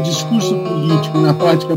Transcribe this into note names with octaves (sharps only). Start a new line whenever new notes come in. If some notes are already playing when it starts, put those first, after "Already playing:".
Already playing: C3
D#3
F#3
A3
D#3 G#3 G#4
D#3 F#4
C4 F#4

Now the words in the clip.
discurso político, na prática